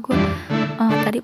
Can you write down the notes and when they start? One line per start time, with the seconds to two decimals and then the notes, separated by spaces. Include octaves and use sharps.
0.11 F2 E3 G3 D4
0.50 D3 A3 E4
0.89 D3 A3 D4 A4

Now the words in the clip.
gue uh, tadi